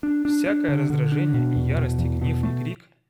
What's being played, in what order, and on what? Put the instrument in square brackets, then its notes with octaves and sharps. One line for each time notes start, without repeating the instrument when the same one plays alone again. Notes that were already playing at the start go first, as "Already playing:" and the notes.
[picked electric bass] D4
D4
D4
D3
D3
D4
B2
E2
B2
E2
B2
A3